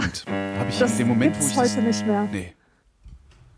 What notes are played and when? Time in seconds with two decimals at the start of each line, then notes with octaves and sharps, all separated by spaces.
0.27 G2
0.73 G#2
1.20 G#2